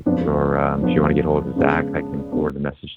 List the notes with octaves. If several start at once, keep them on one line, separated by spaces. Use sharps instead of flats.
F2 F3 B3 D4
F2 F3 B3 D4
C#3 G#3 B3 D4
C#3 G#3 B3 D4